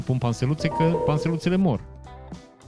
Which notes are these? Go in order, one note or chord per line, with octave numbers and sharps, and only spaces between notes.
D5
A#5
B4
A#4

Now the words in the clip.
pun panseluțe, că panseluțele mor.